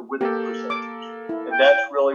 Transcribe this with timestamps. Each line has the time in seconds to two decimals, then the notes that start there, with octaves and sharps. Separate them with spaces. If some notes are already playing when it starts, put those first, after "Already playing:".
0.21 A#3 G4 A4
0.70 D6
1.29 E4
1.52 G5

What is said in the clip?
winning percentage, and that's really